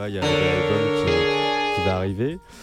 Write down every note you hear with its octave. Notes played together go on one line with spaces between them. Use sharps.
D3 A#4 C#5 D5
D4 G#4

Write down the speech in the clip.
il y a un nouvel album qui, qui va arriver.